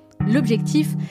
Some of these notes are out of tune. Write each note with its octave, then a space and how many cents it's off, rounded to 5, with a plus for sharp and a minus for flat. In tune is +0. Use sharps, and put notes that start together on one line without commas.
D#3 -45 F#3 +0